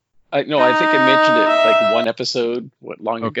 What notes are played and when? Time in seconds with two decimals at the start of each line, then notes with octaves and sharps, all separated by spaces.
0.57 D#4
1.48 E5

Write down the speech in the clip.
I no, I think I mentioned it like one episode what long okay.